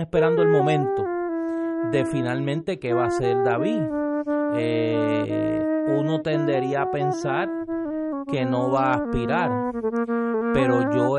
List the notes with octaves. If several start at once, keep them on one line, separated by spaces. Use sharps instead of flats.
A#4
G#4
F#4
G4
F4
E4
F4
G4
D#4
D4
D4
D#4
D4
D#4
E4
F#4
F#4
F#4
E4
F4
E4
E4
D4
D#4
C#4
C#4
C4
C#4
D4
A#3
B3
A#3
A3
A#3
A#3
A3
A#3
C#4
C4
D4